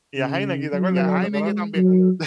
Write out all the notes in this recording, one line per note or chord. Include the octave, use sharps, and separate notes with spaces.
C#3
F#3
G#3
F#3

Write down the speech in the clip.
Y a Heineken, ¿te acuerdas? Y a Heineken también.